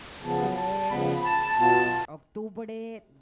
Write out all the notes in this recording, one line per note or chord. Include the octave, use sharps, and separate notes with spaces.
C#3 F3 B3 A5
A5
C#3 F3 B3 B5
A5
B2 F#3 B3 F4 A5